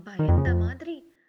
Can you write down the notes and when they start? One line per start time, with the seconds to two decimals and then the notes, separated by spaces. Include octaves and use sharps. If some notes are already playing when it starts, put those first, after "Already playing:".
0.19 D#3
0.28 F2
0.37 C#3
0.46 F2